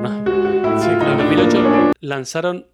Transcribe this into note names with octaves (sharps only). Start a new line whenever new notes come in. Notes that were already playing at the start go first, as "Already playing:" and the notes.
Already playing: G#3
G#3 F#4
F#4
A2 E4
F4
A2 D#4
D4
F3 A#3
D4
C#4
F3 D4